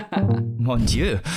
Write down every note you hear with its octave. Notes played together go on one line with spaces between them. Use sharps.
G3
G#2
A#2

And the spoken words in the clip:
Mon Dieu.